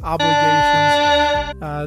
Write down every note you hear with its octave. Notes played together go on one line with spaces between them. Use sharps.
D4